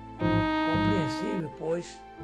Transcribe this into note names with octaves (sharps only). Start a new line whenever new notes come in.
A1 G#2 F3 D#4
A1 G#2 F3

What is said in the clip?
Compreensível, pois,